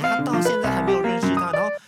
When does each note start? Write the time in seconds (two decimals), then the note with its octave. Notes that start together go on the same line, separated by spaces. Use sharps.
0.04 F5
0.19 D3
0.33 F3
0.45 B4
0.64 C2
0.88 G4
1.04 A#3
1.23 F#2
1.37 D#6
1.53 D5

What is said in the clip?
他到现在还没有认识他，然后